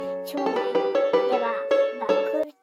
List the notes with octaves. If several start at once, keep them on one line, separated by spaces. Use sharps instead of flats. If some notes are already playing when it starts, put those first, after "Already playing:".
Already playing: F#3 C#4 A4 C#5
G4
A4
G4 B4
G4 B4
A4 C#5
G4 B4
A4 C#5
A4 C#5
A4 C#5